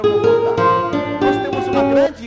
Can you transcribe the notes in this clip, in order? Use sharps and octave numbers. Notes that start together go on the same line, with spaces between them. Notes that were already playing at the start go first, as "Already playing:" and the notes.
G#4
A#4
F3
D4
G4
F#4
C#4